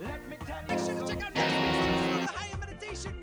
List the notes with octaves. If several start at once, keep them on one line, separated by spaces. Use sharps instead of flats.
F2 G#2
F2 D#3 E3 F#3 F#4 A#4